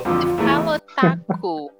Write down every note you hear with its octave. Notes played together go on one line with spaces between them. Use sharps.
F2 D3 F3 F4
F4
E2 C#3 E3 A3 E4